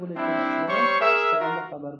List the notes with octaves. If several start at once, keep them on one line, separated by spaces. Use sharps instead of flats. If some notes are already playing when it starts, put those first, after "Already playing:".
G3 C4 D4 E4 E5
G3 C5 C#5 C#6
G#4 A#4 E5
F4 F#4 A#4